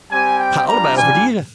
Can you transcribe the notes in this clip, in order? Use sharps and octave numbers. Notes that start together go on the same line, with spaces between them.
G3 C4 G4 G#5
G5
G3 D4 F4 A#5
G#5